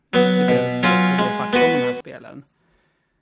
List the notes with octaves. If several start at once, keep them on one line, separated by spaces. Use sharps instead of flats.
F#3 B3
B2
F#3 C#4 F4
G#3
B3 F#4 B4